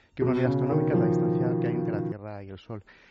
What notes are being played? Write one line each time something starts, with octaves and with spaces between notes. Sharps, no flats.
B2
C#3
D#3
F3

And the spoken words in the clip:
que una unidad astronómica es la distancia que hay entre la Tierra y el Sol.